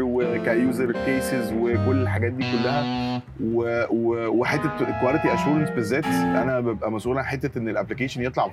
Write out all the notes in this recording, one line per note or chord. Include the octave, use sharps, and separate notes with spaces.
A2 F3 A3
G3 A#3 C4
G2 D#4
B2
D#2 G#3 B3
A2 E5 F5 G#5
F3 G3 B5
A#4
A#2 F3 C4 A4 G#5